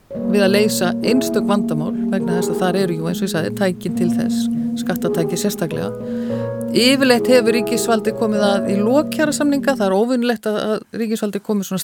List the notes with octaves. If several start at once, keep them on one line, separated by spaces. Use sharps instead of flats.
C#5
G3 A#3 B4 D#5
B2 A#4 C#5
G3 A#3
D#3 E4 G#4
G3 A#3
D#3
G3 A#3
D#3 A#4
G#4
G4
G#3 E4 G#4
D#3
G#3
A#2
G#3
A#3
A#2 B3
G#3 A#3
D#3 B3
G#3 B3
G#4
D#3 D#4 G4
G#3
A#2 B4 D#5
A#3 B4 D#5
B4
A#2 A#4 C#5
A#3
C#3
G#3 E4 G#4
C#3 E4 G#4
G#3 G4 A#4
B2 A#4 C#5
G3 A#3 C#5 E5
B2 B4 D#5
G3 A#3
D#3
G3 A#3